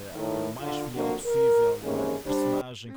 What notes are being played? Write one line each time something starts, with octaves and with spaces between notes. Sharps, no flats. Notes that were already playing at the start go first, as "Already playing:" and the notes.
A2 D#3
D3 F4
F2 D3 F3 A#3 D4 F#4
A#4
C3 D#3 E3 A#3 C#4 G#4
G3 D4 C5